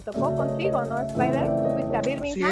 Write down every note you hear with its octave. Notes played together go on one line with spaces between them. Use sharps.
C#3 F#3 A3 C#4 D5 E5
C#5 D#5
C#5 D#5
E5
F2 C#3 E3 A3 C4 E5
D5 E5
C#5 D#5
C#5 D#5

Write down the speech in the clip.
tocó contigo, ¿no, Spider? Fuiste a Sí Birmingham